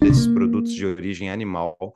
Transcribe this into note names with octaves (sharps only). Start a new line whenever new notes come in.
D4
C3
A#3